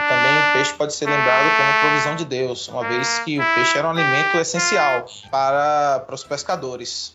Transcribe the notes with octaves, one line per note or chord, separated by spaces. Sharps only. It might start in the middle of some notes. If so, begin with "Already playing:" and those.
Already playing: D4
A3
A#3
E4
G4
F4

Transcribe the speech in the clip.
Também o peixe pode ser lembrado como provisão de Deus, uma vez que o peixe era um alimento essencial para, para os pescadores.